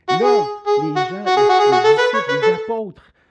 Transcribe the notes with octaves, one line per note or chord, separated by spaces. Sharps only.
F#4
G#4
G#4
F#4
F#4
G#4
F#4
G#4
F#4
A4
B4
C#5
B4
A4